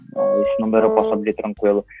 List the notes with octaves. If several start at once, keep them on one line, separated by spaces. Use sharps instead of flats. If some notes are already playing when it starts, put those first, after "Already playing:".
C#5
A3